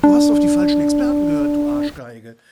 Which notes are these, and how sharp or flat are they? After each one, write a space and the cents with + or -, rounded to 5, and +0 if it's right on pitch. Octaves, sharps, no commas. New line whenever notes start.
D4 -5